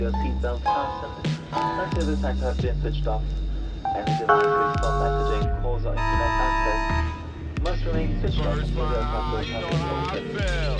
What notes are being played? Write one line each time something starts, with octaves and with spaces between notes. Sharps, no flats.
A5
B3 C5 G#5
G3 B3 E4 A5
G5
G#4 F5 C#6 E6 F#6 G6
E4 A5 A#5 D#6
A#1 G2 A#2
G1
C#2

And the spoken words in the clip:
your seatbelt fastened until the sat has been switched off. Any devices for messaging, calls or internet access must remain switched off until the aircraft you know how I